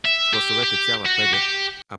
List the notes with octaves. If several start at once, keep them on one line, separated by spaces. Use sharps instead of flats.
E5
G4
G4
F#4
G4